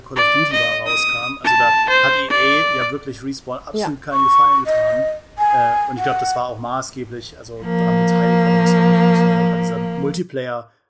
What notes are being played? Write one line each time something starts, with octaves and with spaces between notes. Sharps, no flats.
D5
D#5
D#6
A5
C5
D5
C#6
D#5
G#5
F#5
F3 A#3